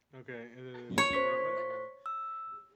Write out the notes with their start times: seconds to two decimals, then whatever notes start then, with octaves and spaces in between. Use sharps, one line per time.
0.98 C#5
1.13 C5 C#6 B6
2.06 E6